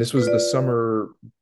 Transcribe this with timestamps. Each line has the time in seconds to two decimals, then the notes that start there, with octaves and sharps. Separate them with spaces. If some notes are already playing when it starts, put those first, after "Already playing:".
0.17 B4
0.22 F4
0.27 D5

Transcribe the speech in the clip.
this was the summer